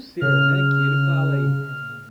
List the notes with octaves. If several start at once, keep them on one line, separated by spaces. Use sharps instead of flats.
C#3 F6